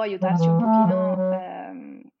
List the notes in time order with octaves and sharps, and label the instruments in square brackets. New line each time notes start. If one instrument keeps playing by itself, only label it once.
[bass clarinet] F#3
F3
E3
A#3
A3
F3
F#3
F#3